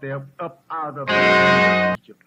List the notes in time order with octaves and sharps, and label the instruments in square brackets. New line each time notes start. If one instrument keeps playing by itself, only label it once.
[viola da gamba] F#2 D#4 [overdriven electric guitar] G#3 [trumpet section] F#4 C5 D#5